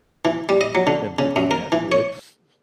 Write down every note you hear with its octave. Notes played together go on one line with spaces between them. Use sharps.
E3
G3
D#5
F#3
D3
C#3
F#2
A#4
E3
C#5